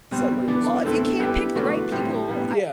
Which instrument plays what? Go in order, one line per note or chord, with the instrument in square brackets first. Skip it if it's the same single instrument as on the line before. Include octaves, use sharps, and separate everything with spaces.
[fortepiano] B2 G3 C4
E3 B3 D4
B2 A3 C4 E4 A4
G3 B3 E4 G4 B4
E3 A3 D4 F#4 B4
A2 G3 C4
A2 E3 G3 B3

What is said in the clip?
Some Raiders. Well, fans. if you can't pick the right people, Yeah.